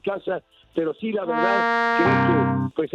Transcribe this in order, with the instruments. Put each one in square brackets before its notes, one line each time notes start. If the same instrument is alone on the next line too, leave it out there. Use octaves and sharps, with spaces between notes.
[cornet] A#3
[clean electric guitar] G2 C3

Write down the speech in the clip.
casa, pero sí la verdad creo que pues